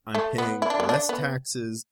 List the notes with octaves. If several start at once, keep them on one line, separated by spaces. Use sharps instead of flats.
A3
B3
E4
D4
B3
D4
B3